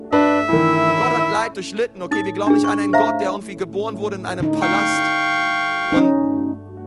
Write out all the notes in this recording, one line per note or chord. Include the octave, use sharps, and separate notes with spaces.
D4 B4 E5
D#3 E3 E4
D#4 D#6
D4 G#4
C#6
C5 E5 F5 A#5
D3 D#4
F5 G5 C#6
C#4 D#4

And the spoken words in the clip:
Und Gott hat Leid durchlitten. Okay, wir glauben nicht an einen Gott, der irgendwie geboren wurde in einem Palast und